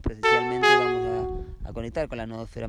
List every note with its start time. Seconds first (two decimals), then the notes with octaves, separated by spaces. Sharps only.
0.24 F#4 A4
0.63 G#4